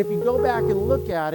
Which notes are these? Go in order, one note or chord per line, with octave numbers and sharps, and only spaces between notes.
E3 G#4
A#4
E2
G#4
C#3 F#4
E2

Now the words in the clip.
if you go back and look at